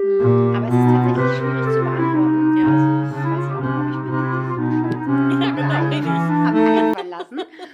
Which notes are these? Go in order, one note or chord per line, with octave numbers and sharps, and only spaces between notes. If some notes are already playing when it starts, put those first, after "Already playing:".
Already playing: G4
A#2
B2 F4
D#4
F4
C3 B4
A#4
A4
F4
E4
D#4
C#3
C#3 D4
E4
F4
G4
C3 C#4
D4
D#4
C3 D#4
E4
F4
F4
B2 D#4
D#4
E4
D#4
C3 C#4
C#3 D4
D4
E4
D4
E3 C#4
D4
A3 D#4